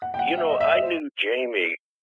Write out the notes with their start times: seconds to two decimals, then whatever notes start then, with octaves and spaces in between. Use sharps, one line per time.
0.02 F#5
0.14 G5
0.19 F#5
0.38 E5
0.50 D#5
0.61 E5
0.73 D#5
0.82 C5